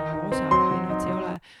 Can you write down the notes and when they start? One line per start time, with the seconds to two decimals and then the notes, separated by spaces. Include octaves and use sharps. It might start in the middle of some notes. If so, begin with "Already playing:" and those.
Already playing: D#3 D#4
0.13 D#4
0.32 C4
0.51 F#3 C6
0.71 F#3
0.90 D#4
1.08 F#3